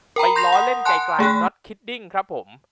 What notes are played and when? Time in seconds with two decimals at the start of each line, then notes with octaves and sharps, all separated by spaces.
0.16 A#4 G5 A#5 B5
0.36 C6 G6 A#6 C7 F7
0.52 F#5 D#6
0.85 G#5 A5 C6 F#6
1.19 A3 G#4 G5 F#6